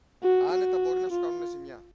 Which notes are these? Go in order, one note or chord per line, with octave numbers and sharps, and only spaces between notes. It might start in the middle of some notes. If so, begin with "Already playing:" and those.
F#4
F#4
F4